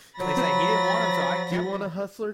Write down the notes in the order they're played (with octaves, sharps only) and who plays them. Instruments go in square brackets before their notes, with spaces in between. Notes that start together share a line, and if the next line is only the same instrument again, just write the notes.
[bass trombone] F3 [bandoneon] F#3 [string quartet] B5 A6 A#6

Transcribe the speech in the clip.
Like I say, he didn't want them, so I kept Do you want a hustler